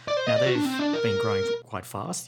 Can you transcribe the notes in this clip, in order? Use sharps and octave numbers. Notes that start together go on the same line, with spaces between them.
D5
C5
D#5
D5
F#4
D4
C4
D4
A#4